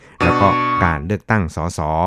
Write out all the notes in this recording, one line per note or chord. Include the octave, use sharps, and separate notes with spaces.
B2 D4 C#6 D#7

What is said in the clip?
แล้วก็การเลือกตั้งสส